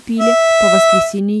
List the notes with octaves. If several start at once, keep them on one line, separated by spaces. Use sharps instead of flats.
E5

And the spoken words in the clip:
пили по воскресении